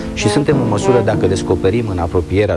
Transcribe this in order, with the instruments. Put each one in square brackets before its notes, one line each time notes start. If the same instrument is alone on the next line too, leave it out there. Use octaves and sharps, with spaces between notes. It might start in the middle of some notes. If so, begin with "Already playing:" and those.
Already playing: [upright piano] E3 A3 C4
[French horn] G#3
[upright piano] C#3 F#3 B3 D#4 G#4
[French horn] G3
[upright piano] D3 F3 A#3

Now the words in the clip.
și suntem în măsură, dacă descoperim în apropierea